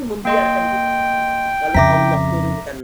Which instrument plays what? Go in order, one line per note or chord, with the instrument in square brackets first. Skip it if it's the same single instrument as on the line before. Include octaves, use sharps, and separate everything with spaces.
[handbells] A#3 D#5 C6 [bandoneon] G5
[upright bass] F2 C#3 [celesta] E5 A#5 [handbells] D6 A#6 B6